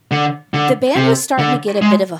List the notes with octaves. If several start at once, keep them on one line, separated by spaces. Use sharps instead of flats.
D3
D3
C3
D3
G#3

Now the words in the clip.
the band was starting to get a bit of a